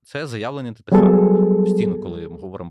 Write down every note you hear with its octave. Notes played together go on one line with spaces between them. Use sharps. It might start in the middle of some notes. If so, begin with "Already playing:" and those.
F#3 G3 B3 G#4 A4